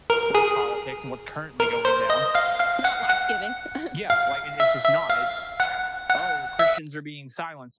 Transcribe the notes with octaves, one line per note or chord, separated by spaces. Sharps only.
A#4 A#5
G#4 G#5
A#4 A#5
C5 C6
D#5 D#6
F5 F6
F5 F6
F#5 F#6
F#5 F#6
F5 F6
E5 E6
E5 E6
F5 F6
F#5 F#6
F#5 F#6
E5 E6